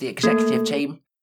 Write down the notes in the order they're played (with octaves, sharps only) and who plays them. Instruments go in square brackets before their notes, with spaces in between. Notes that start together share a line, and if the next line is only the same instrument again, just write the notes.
[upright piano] A3 [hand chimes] A#3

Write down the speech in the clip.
the executive team